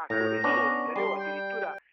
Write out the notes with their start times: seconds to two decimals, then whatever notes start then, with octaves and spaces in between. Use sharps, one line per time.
0.10 A2 A#5
0.44 B3 C#4 D4
0.96 G3 C6
1.20 G5